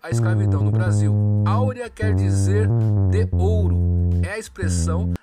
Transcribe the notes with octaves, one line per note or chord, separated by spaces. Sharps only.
A#2
A2
G#2
G2
G#2
A2
G#2
G2
F#2
G2
A#2
A2
G#2
G2
F#2
F2
F#2
F2
E2
F2